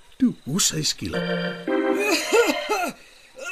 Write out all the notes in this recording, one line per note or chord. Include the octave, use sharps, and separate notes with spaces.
F3 A#4 D5 G6
C4 D#4 E4 G4 C5
D5
D#5 F5 B5 C6